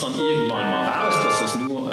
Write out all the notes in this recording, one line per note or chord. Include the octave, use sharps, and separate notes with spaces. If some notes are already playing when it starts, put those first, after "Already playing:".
A#4
C4 D#4 G4 F#5 A5
G#3 A4 C5 F5 D6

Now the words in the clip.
dann irgendwann mal raus, dass das nur